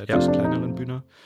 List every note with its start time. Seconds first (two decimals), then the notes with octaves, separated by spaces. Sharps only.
0.13 F2 C3 F3 A3 C4 D4 F4
0.28 D4
0.44 D#4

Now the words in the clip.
etwas ja. kleineren Bühne.